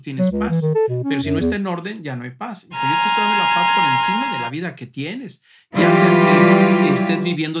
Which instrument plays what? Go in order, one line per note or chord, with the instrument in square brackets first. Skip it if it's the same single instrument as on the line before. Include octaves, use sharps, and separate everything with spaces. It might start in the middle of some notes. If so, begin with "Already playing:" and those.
[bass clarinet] F#3
C#2
E3
D#3
A4
B2
C#4
F#2
E2
[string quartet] G#5 A#5 C6 F6
[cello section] E3 F#3 G3 F4 G4